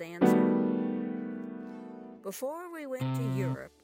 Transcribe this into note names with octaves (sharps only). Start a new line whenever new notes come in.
D#3 G3 A3 B3 F#4
C3